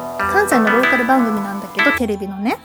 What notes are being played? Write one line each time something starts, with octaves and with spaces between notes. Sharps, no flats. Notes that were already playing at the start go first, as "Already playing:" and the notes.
Already playing: E2 B2
G3
E2 D3 A3
G3 B3
B3 E4
G2 D3
D3 E4 A4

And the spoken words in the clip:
関西のローカル番組なんだけどテレビのね。